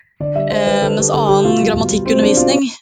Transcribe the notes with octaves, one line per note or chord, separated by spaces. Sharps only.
D3 D5
G3 E5
D3 C5
G3 B4
D3 A4
G3 G4
D3 A4
G3 G4
B2 F4
G3
B2
G3
B2 C4
G3 D4
B2 F4